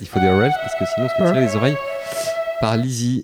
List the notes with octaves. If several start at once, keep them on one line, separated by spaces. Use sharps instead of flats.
F#5
E5
C#5
E5